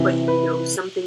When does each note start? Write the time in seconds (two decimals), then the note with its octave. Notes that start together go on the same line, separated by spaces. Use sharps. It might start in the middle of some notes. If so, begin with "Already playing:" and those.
Already playing: C3 E3
0.28 B4